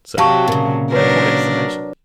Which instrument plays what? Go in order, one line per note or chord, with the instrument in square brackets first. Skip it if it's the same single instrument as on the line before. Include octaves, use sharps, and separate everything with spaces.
[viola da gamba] C3 F#3 [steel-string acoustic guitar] F#4 G4 [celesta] F5 A5 C#6
[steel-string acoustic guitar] A#2 C#3
[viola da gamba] F#3 D4 A#4 [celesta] B4 C#5